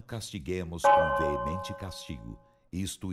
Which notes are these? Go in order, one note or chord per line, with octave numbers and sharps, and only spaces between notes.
C#5 G#5 C6